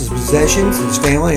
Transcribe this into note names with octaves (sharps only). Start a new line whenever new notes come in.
B2
B2 C#4 C#5
B2 C4 C5
B2 B3 B4
B2 C#4 C#5